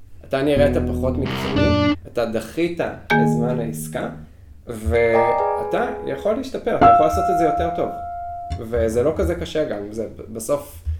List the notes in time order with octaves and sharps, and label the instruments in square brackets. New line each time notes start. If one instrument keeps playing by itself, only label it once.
[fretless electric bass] E1 B2
[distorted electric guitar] C2
[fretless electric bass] F#2 A#2 [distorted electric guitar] D4 D5
[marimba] D#3 A#3 G#4 G#5 G6
[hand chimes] A#4 C7
D5 D#5 G5 G#5 A#5 D6
G#4 B4 G#5
[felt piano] F5 E6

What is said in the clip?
אתה נראית פחות מקצועי, אתה דחית את זמן העסקה, ואתה יכול להשתפר, אתה יכול לעשות את זה יותר טוב. וזה לא כזה קשה גם, זה בסוף,